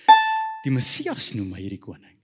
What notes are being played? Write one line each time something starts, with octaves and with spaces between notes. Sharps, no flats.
A5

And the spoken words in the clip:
Die Messias noem hy hierdie koning.